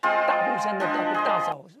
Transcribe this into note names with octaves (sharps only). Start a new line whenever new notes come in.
G#3 C4 F4 D#5
F3 D4 D#5
G#4 D#5 C6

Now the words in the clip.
大肚山的大个大小